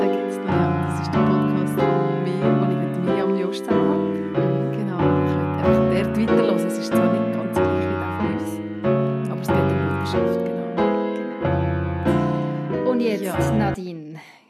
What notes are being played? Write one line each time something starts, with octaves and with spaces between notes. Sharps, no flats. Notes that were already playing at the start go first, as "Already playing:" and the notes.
Already playing: G3 B3 D4 F4 G#4
F#2 D3 F3
G2 D3 F#3 A3 D4
D3 G3 C4 F4 G#4
C#3 F#3 A3 D4 F4
G3 C4 E4 G4
G2 D#3 G3 B3 E4
C#3 E3 G3
F#2 D3 F#3 B3 D4
E2 C#3 F#3 A3 C#4
E3 A3 C#4 F#4 A#4
A#2 F3 A3 C#4 F4
F#2 D#3 F#3
G#2 E3 G#3
C#3 F#3 A3
F#2 C#3 E3 G3
F3 A#3 C#4 F#4
G#3 B3 E4 G#4 C5
F2 C#3 E3
D3 F3 G#3 C4 E4
G3 B3 D#4
E2 C#3 E3